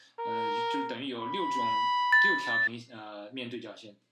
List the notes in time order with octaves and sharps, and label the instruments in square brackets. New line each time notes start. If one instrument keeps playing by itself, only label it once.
[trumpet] A#4
B5
[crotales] A6